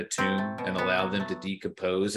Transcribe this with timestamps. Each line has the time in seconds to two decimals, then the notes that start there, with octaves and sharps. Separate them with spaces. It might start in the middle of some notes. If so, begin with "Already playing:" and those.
0.18 F#3 C4
0.38 A3
0.58 B2
0.78 B2 B3
0.99 F#3
1.20 A3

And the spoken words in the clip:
a tomb and allow them to decompose,